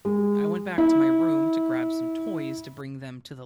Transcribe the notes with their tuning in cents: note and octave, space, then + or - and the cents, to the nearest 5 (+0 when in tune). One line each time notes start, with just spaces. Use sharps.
G#3 -25
E4 -25